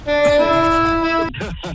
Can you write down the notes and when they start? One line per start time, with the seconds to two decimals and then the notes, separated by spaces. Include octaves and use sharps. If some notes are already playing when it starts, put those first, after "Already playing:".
0.08 D4
0.30 D4
0.39 E4
1.02 E4